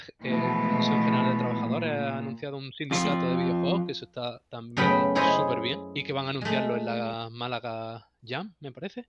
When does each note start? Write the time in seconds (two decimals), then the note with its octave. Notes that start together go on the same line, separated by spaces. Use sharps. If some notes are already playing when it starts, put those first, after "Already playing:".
0.22 B2 E3 F3 G#3 A3 B3
1.57 A#2
2.91 F2 F4
4.77 F#2 C#3 A3 B3 G5 B5
5.15 E4 G#4 C5 C#5 D#5 E5
6.41 G#3 A3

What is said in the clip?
que, Comisión General de Trabajadores ha anunciado un sindicato de videojuegos, que eso está también súper bien, y que van a anunciarlo en la Málaga Jam, me parece.